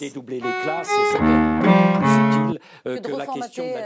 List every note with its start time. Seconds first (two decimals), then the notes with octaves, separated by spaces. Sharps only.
0.43 F#4
0.86 G#4
1.19 D#2
1.63 F3 G3
2.01 C#3 A3